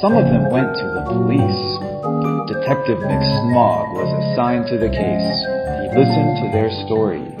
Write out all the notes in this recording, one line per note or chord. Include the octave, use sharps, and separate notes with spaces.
C#3 F3 A#3 C#4 C5
A#4
A#2 F#3 A#3 F#4
D#3 A#3 C#4 G#4
C5
C#3 G#3 C4 C#5
D#5
C#3 F3 G#3 D#5
C#5
F3 G#3 C#4 D#5
C5
A#2 F#3 A#3 F5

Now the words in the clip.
Some of them went to the police. Detective McSmog was assigned to the case. He listened to their story.